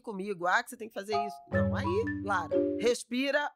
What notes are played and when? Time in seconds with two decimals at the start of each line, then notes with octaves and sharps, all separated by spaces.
1.12 F5 G#5 D#6
1.51 F2 G#2 G3 C#5 E6 A6
1.84 B5 C#6
2.03 D4 A6
2.34 C#6
2.51 D4 F4 G4 C#5